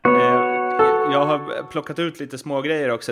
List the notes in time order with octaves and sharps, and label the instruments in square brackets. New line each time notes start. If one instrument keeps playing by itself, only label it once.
[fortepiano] B3 [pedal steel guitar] F#4 C#5
[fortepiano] A4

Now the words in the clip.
Eh, jag har plockat ut lite små grejer också.